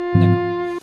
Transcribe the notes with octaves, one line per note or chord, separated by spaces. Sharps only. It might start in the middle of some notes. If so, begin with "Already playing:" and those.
Already playing: F4
G#2 F3 C4